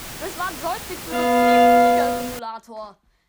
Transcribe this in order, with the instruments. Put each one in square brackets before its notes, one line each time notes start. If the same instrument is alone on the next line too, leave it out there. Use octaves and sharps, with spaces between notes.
[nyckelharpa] B3 F5